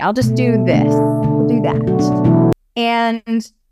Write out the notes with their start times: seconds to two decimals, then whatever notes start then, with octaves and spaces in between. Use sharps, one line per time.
0.21 B2 A3
0.72 D3 A3 D4
1.23 D3 A3
1.73 B2 A3
1.87 F#3 F#4
1.99 D4
2.12 B3
2.24 B2 E3 F#3 A3 E4